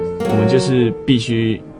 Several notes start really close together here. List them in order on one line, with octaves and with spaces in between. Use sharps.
A#3 F#3 F#4